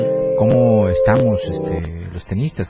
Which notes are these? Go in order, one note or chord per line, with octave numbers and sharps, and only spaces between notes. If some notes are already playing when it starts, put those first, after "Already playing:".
Already playing: C3 D#3 G3 A4 C5
F#2 D#3 F#3 G4 B4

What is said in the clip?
¿cómo estamos este, los tenistas?